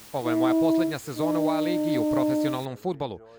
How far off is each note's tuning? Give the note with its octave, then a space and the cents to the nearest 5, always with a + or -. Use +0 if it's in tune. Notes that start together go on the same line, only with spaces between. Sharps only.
E4 -30
D#4 -40